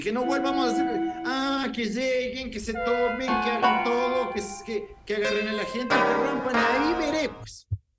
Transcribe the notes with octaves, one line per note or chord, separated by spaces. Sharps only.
E4 F#5
B4 F5
A3 F4 F#5 G#5
F4 F#4 F#5 G5 A#5 B5
C5
D#3 G3 A#3 B3 C#4
G#2 A#3 D#5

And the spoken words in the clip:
que no vuelvamos a decir, ah, que lleguen, que se tomen, que hagan todo, que, que, que agarren a la gente, que rompan, y ahí veré, pues.